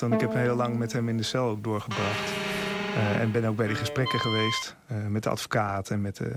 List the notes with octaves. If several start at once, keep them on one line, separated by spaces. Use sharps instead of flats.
A3
G3 G#3
D3
C6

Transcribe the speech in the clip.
want ik heb heel lang met hem in de cel ook doorgebracht. Uh, en ben ook bij die gesprekken geweest uh, met de advocaat en met, uh,